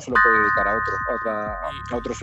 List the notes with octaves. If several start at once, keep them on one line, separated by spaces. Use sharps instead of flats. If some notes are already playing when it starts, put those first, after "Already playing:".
C6 D#6 F#6 G6 A6 A#6